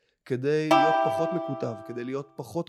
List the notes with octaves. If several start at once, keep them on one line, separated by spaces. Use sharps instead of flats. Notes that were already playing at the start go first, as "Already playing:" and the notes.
E4 G4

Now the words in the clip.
כדי להיות פחות מקוטב, כדי להיות פחות